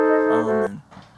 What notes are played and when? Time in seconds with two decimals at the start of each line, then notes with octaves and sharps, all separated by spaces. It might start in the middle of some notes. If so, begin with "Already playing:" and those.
Already playing: D#4 A4 C5
0.08 D#5
0.27 E5
0.45 F#4 A4 C5 E5